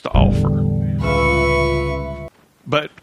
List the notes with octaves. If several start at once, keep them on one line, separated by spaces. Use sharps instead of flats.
E2 A2 D3 G3
C#2 F4 B4 E5 C#6